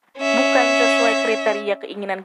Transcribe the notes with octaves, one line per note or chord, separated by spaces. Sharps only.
C#4 E5